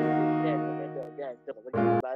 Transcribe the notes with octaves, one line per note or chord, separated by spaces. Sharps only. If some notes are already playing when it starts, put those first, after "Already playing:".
Already playing: D#3 A#3 D#4 F#4
A#2 G#3 C#4 F4